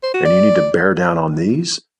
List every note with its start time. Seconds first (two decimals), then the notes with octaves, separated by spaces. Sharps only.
0.03 C5
0.14 F#4
0.25 D5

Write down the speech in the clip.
and you need to bear down on these.